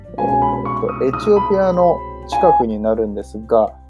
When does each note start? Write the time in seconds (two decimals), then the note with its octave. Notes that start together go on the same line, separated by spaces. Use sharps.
0.17 B2 G#3 C#4 G#5
0.42 B5
0.65 C#6
0.89 D#6
1.13 D#6
1.36 B5
2.32 G#5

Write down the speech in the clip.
えーと、エチオピアの近くになるんですが、